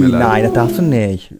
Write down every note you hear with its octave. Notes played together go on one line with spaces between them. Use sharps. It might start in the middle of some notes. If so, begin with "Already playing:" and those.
G#3 F#4
G4
B2 F#4
F4
G#3 E4